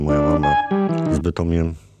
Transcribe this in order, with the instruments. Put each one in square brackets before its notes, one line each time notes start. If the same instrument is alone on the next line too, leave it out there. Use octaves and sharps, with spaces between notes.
[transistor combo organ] D4
G#5
G3
E3
D#3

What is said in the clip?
moja mama. Z Bytomiem